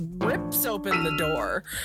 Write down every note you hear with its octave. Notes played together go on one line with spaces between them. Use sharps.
A2 E3 F3 D4 C#5
F#4 A4 E6 F6 B6 D#7